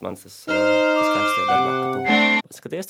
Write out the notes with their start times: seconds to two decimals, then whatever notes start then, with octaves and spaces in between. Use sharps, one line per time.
0.48 D#4 C5 F6
0.96 D6
1.48 C3 F#5
2.05 A3 C4 D4 C7